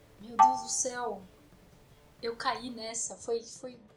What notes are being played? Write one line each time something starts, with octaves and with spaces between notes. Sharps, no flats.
G5 A5 D6